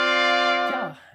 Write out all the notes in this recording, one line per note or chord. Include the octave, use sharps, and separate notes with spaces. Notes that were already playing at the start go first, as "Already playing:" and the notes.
Already playing: C4 F4 D5 F5